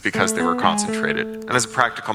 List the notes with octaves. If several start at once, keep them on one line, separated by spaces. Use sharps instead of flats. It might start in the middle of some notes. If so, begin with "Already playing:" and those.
A3
B3
G#3 G#4
A3